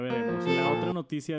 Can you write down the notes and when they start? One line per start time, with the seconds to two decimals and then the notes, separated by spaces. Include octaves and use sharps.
0.10 A#3
0.28 F3
0.47 F3 A4
0.65 A#2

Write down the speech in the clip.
veremos. La otra noticia